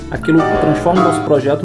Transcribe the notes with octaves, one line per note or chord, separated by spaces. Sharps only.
F6
D#4 F#4 G4 D5
G#3 B3 F#4 B4 C#5
D#3 E4 F#4 F5 C#6 D#6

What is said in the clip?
aquilo transforma o nosso projeto